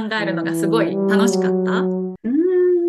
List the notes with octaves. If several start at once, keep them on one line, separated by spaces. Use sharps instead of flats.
E3
G3
F#3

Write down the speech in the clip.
えるのがすごい楽しかったっうーん。